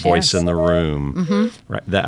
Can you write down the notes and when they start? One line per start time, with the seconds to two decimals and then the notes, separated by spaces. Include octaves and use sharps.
0.04 F5
0.35 D#5
0.46 D#5
0.56 D#5
1.28 B4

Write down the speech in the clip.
voice yes. in the room. Mm-hmm. Right. That